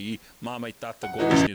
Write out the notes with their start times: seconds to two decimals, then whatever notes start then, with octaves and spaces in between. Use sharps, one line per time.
1.03 F#5
1.19 E3 D#4 F#4 B4
1.31 A1 E2 C#4